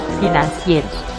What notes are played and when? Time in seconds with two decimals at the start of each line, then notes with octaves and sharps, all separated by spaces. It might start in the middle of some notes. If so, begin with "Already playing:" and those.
Already playing: G2 F3 D#4 A#4
0.23 C5 F5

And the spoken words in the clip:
financieros,